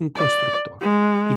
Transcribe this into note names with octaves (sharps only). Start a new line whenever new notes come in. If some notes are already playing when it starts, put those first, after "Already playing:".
D5
G#3